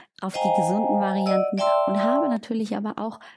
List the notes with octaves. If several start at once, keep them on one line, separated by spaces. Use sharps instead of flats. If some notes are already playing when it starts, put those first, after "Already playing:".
C5 D#5 F5 G5 G#5 A#5
D5 D#5 F#5 E6
D5 E5 G5 A5 C6 E6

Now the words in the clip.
auf die gesunden Varianten und habe natürlich aber auch